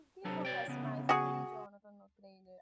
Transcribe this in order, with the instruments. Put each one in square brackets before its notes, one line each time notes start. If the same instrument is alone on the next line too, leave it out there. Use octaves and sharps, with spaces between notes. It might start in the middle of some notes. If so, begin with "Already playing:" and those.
[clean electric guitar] F#3 D4 A4
C#5 D5 G5
C#3 B3
[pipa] F#4 G#4